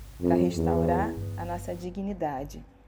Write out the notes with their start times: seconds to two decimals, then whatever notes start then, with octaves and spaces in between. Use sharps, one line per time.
0.22 F2
0.56 E2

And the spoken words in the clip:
para restaurar a nossa dignidade